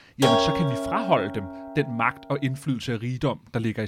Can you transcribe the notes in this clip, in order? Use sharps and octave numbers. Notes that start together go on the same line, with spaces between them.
C#4 A#4 E5 G5